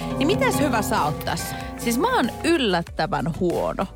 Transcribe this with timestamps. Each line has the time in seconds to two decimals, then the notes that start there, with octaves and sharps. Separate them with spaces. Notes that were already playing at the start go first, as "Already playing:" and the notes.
Already playing: E2 A#3
0.10 C3
0.32 E3
0.53 F2 G#5
0.75 F2
0.96 E3
1.17 A#3
1.39 F2 G5
1.60 F2
1.81 E3
2.03 A#3
2.24 G#2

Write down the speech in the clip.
Niin miten hyvä sä oot tässä? Siis mä oon yllättävän huono.